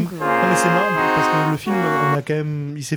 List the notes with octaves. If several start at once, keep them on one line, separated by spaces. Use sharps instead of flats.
A#3 C#4 F4 G#4 C5
C4 D#4 F#4
A#3 C#4 F#4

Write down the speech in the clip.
Euh, non mais c'est marrant parce que le film on a quand même il s'est